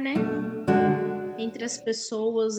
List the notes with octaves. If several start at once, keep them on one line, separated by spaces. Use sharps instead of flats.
B2 A3 D4
D3 G#3 D4 F#4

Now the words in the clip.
né? Entre as pessoas,